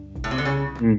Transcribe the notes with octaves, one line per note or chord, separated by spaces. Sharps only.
A2
C3
D3
C#3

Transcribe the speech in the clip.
hmm.